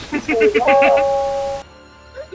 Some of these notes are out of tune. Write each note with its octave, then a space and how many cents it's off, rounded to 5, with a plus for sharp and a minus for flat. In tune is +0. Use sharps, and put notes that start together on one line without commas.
C#5 +0 G#5 -40